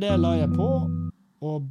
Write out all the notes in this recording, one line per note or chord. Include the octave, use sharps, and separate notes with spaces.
F#2 E3 B3 D#6
F#2 E3 B3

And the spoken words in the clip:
det la jeg på og